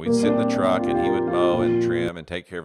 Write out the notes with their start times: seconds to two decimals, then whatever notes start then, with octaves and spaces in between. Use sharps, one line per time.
0.05 A#2 G3 A#3
0.23 D4
0.30 C4
0.55 D4
0.78 F4
0.86 G4
0.95 F4
1.03 A#4
1.27 F4
1.52 A#2 F3 F4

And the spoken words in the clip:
we'd sit in the truck and he would mow and trim and take care of